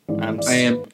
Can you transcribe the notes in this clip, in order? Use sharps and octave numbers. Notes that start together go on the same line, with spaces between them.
G#1 G#2 E3 G#3 D5
D5
B4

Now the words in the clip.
I'm. I am